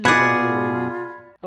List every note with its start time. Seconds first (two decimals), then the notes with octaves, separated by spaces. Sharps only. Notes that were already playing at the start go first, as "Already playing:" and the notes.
0.05 B2 F4 G#4 D5 F#5 B5 G#6